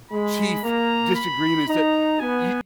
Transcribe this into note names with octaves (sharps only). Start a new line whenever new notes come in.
G#3 B5
A#3 A#5
B5
D#4 A#5
B3 G#5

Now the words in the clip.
chief disagreements. That you,